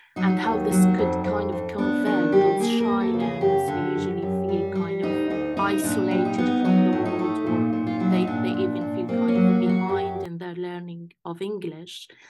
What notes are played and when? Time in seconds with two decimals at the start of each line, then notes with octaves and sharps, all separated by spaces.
0.16 F#3 D#4
0.44 D#2
0.71 F#3
0.98 F2
1.24 F2
1.52 F2
1.78 B3 D4
2.06 D#3 D4
2.32 G3 G4
2.60 A#3 G#4
2.80 A#4
2.87 E2
3.01 A4
3.14 C#3
3.20 G#4
3.41 F#2 G4
3.68 D3
3.95 F#2
4.22 F#2
4.49 G3
4.75 G3
5.02 D2 D#4
5.30 D2 D#4
5.57 D2 D#4
5.84 A#2 D4
6.11 G3
6.25 D#4
6.38 B3
6.65 F#3 D#4
6.93 A2
7.05 D#4
7.19 A3
7.46 A#2
7.73 A#2
7.87 F4
8.00 F#3 E4
8.14 D#4
8.27 A#2 D4
8.54 A#2
8.81 A#2
9.09 A#3 C4
9.28 C#4
9.35 F#3
9.48 F#4
9.63 F#3
9.69 F#4
9.89 F#2 G4